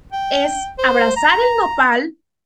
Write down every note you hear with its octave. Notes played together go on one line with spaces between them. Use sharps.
G5
C5
A#5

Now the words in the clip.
es abrazar el nopal